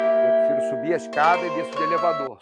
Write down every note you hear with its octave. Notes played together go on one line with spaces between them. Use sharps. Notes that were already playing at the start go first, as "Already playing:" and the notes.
Already playing: A#3 E4 G4
C5
A#4
C5
C5
C#5
E5